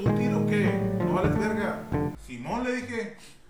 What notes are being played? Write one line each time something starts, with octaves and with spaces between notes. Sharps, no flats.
A#2 D#3 G#3
A2 F#3 G3
D2 F3
A1 F2 D3
A3
F1 D3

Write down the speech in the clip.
¿Un tiro o qué? ¿No vales verga? Simón le dije.